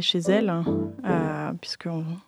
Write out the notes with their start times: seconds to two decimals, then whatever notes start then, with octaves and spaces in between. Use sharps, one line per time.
0.25 A3 C4 G4 B4 D5
0.66 G2 E3 A3 E4
1.08 E2 D3 G3